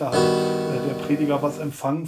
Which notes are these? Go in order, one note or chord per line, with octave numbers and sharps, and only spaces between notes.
G2 D#3 B3 F#4